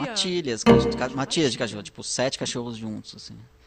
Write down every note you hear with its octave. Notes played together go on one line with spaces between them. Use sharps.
C2 A#3